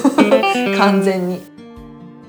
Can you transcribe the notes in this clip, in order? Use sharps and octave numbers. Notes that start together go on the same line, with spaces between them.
G#3
A3
G4
B3
G3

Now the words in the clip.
完全に。